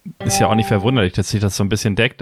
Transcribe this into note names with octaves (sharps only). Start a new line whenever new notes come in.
G3